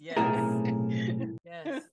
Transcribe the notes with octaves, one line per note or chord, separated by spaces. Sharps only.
B1 A2 C3 E4 G#4 A#4